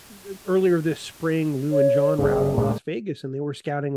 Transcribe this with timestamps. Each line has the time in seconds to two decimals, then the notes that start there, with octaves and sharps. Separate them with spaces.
1.71 C#5
2.19 F#1 G2 G#4
2.57 A2 G#3 D4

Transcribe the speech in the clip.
earlier this spring, Lou and John were out in Las Vegas and they were scouting